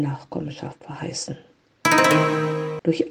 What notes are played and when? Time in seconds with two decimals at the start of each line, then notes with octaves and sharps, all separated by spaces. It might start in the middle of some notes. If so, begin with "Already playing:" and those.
1.85 E4
1.91 D#4
1.98 C4
2.04 E4
2.11 D#3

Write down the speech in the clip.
Nachkommenschaft verheißen. Durch